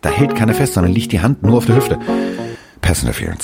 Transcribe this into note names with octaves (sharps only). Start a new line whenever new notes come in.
G#4
C#3 A#3
G#4
C#2 F#4
C#3 A#3
C#2
C#3 A#3
F#4
A#2 G#4
F#3 A#3 C#4
A#2